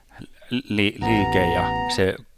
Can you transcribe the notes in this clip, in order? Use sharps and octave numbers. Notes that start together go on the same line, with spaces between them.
A1 B3 A#5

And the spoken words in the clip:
li, liike ja se